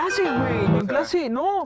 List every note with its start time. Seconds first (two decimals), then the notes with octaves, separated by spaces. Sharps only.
0.10 G4 B4 F#6 G6 D#7
0.24 A#4 D5 G5 G#5 E6 F6
0.35 E2 G#2
0.49 B1 E4
0.65 E3 A3 A#3 E4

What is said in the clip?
clase, güey, ni O en sea, clase, no.